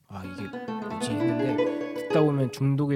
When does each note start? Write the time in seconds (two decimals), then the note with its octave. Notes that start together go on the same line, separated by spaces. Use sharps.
0.24 C#4
0.38 C#4
0.53 B3
0.68 A3
0.82 G#3
0.90 A3
1.00 B3
1.10 D4
1.20 E4
1.28 D4
1.39 G#4
1.49 A4
1.58 B4
1.66 C#5
1.81 C#5
1.96 B4
2.10 G#4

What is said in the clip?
아 이게 뭐지 했는데 듣다 보면 중독이